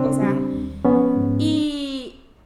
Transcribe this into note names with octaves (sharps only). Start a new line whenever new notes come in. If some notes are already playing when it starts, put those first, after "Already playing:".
Already playing: C#3 C4 D4
G3
D#2
F3 B3 C#4
G#2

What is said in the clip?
O sea, y